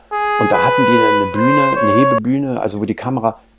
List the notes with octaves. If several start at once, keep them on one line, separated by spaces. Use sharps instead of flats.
G#4
B4
C5
C#5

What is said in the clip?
und da hatten die eine Bühne, eine Hebebühne, also wo die Kamera,